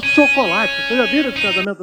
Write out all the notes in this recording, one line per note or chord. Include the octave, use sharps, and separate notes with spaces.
C#4
D#4